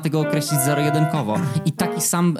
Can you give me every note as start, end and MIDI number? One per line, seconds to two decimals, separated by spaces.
0.20 0.41 45
0.20 0.41 48
0.20 0.41 62
0.48 1.10 64
0.48 1.10 71
0.48 1.10 77
1.28 1.66 55
1.77 2.00 56
1.77 2.00 58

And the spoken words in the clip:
tego określić zero-jedynkowo. I taki sam,